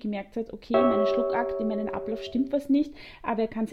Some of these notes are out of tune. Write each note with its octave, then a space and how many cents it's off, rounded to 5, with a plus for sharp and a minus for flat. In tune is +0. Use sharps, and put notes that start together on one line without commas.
G4 +0 C#5 +0 E5 -15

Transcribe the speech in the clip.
gemerkt hat, okay, meinen Schluckakt, in meinem Ablauf stimmt was nicht, aber er kann es